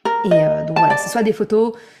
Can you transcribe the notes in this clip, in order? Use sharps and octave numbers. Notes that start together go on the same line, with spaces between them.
A#4
D#5
A5
D5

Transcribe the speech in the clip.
Et euh, donc voilà, c'est soit des photos,